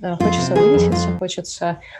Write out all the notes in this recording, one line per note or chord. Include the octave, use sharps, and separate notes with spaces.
F2 F4
C3
D#3 G#4
F2
F2 F4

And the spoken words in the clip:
Хочется вылечиться, хочется